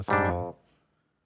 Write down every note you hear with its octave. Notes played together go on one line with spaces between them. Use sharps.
G#2 G3 D4
F2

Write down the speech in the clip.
a ser vida.